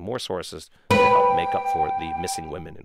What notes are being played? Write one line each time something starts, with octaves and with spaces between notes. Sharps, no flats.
B4 G5